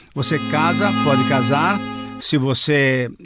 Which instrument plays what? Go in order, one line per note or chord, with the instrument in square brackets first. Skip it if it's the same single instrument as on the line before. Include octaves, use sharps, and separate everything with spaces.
[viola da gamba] A2 C4 G#4